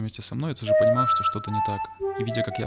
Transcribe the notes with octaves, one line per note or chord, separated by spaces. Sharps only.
D#5
E6
A5
G4
E5
F#5